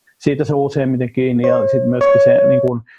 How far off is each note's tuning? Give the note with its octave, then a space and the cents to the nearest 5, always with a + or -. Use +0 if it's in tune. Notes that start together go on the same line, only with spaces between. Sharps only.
C#5 -45
C#5 +10